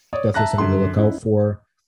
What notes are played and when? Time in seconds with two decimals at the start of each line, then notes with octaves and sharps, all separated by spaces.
0.13 C#5 D5 D#6
0.34 E5 A5 A#5 F#6 A#6
0.58 F#2 D3 C6
0.95 C#4 D#4 E4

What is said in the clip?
definitely something to look out for.